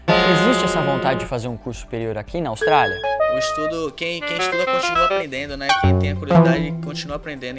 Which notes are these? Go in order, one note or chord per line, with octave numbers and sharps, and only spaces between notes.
F3 F#3 G#3
A4 G#6
C#5 G#5
D#5
D4
F#3
C5
C4
F4
E5
G3
G5 C#6 F#6
F#2
E3 F3